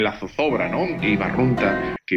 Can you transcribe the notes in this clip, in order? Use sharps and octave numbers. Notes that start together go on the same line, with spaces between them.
C3 E3 F3 D4 D#4
B1 E3 G3 B3 G4
F#3 A3 C4 D#4 F4 F#4 F5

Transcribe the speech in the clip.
la zozobra, ¿no? Y barrunta que